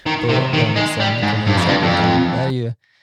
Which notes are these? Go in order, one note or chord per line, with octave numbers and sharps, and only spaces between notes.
D#3
C3
D#3
G#3
G3
G#2
G2
F2
G2
F2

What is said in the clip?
på de som kommer och köper, utan det är ju